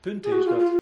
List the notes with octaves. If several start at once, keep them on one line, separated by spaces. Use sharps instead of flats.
G#4
F#4
F4
F4